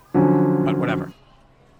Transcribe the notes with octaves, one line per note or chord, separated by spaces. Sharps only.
D3 F3 F#3 C#4